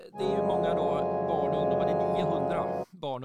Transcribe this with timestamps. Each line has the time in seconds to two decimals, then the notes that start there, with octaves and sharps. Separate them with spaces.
0.15 F2 C#3 E3 F#3 G#3 G#5